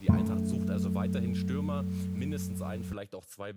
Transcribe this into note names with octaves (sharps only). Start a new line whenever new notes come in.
F#2 A3